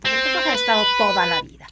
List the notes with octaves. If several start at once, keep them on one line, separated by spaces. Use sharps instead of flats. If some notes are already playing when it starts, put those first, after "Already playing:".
C4
B4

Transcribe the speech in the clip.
Porque el tatuaje ha estado toda la vida.